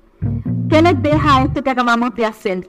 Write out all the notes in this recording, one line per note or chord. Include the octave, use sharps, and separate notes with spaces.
B1 G#2 C#3 A#3
A#2 F3 B3
G1 G2 B3 D4
G#1 D#2 B2 D3